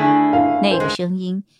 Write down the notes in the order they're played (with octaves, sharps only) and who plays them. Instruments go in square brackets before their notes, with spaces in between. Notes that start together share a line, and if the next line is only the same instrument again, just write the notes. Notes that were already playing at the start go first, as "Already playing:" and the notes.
Already playing: [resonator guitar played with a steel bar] D3 A3 E4 G#4 [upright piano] G#5
[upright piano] F5
C5
[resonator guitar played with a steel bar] G#3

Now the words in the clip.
那个声音